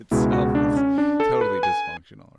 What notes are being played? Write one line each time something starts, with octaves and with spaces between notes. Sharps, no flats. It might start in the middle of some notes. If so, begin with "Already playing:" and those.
C#2 B2 G#3 E4
F#4
D4
C#4
D4
A4
B4
G#5